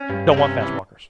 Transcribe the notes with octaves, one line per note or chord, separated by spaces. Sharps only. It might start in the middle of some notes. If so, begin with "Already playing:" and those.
Already playing: C#4
G2
C4
C3 C#4
E3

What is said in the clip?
Don't want fence walkers.